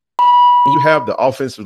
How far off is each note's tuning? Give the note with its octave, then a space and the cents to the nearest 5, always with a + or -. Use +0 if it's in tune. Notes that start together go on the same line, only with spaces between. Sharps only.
B5 -20